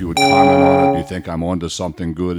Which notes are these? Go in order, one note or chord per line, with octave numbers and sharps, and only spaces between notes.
C#3 G5